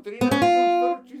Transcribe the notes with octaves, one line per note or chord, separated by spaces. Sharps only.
B3
C#4
F4